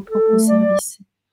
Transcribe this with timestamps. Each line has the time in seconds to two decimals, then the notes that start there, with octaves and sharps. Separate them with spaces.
0.09 A4
0.28 A3
0.48 D5